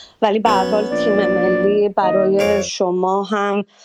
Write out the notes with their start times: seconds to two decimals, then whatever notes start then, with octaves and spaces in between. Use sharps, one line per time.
0.46 F#2 B3 C#4
0.91 A#1 D5
2.02 D#2 D#5
2.39 F2 C#5 F5 D6